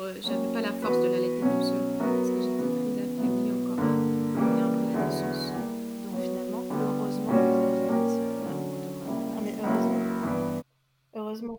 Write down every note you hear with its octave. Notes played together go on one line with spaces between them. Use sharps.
F#3 A#3 C#4 G4 C#5
E3 B3 F#4 B4
B2 F#3 C#4
F#3 B3 F#4 A#4 E5
C#3 E3 B3
B2 F#3 B3 E4
G2 D3 A#3
C#3 E3 G3 A#3
E2 D3 F#3 B3 E4
G3 A#3 E4 G4
F#3 B3 F#4 C#5
D3 G3 B3
A#2 G3 C#4 F#4 C#5
A#2 A#3 C#4 G4 A#4
D3 F#3 C#4
C#2 C#3 G3 A#3 E4
C#2 C#3 F#3 A#3 E4
G2 E3 B3 E4